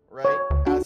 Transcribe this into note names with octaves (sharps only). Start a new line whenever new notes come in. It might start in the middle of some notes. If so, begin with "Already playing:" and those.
C#5
D2
D4 F#4